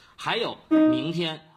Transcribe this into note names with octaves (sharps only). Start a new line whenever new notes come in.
D#4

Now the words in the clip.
还有明天。